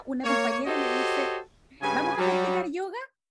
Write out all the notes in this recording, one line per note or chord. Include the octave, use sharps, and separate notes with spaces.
A#3 C#5
F#4 G4 A4 C5 C#5 D#5
G2 C#3 B4 G#5
F#3 G3